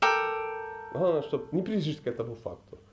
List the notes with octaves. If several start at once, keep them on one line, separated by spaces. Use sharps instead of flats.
A4 A#4 G5 D6